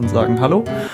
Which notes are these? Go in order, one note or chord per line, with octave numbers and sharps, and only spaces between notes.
G2 D4
F#4
A#3
C3 G#3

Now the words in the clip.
und sagen Hallo.